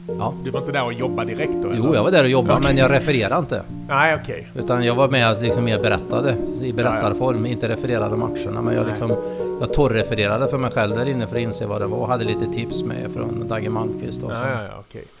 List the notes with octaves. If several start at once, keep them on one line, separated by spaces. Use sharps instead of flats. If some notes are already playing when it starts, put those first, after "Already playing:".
Already playing: F3
F2 F#4 A#4
F3 G#4 B4
F2 D4 F4
F#4
F2 D4 F4
F3 D#4
F3 F4
D#4
D4 F4
A#1
A#1
A#1
A#1
F#3 F4 G#4
F#4 A#4
A#2
A#4 D5
A#4
A#1 G#4 B4
B4
F#4 A#4
F#3
D4 F4
D2 D#4 F#4
F4
D#4
D3 D4
D#4
D4 F4
D3 D#4 F#4
D2 D4 F4
G#4
F#4
D2 D4 F4
F4
D2 D#4 F#4
F#3 G#4 B4
F#4 A#4
D3
A#4
G#4 B4
F#1 A#4 D5
F#1 G#4 B4
F2 A#4 D5
F#1 G#4 B4
F2 F#4 A#4
F#4
F#1 F4 G#4
F3 D#4 F#4
F#1 D4 F4
F#3 F#4
F4
D#4 F#4
B1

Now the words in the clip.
Ja. du var inte där och jobbade direkt då? eller? Jo, jag var där och jobbade Okej. men jag refererade inte. Nej, okej. Utan jag var med liksom mer berättade i berättarform, inte refererade matcherna. Men jag Nej. liksom Jag torrrefererade för mig själv där inne för att inse vad det var och hade lite tips med från Dagge Malmqvist då, Ja, ja, ja, okej.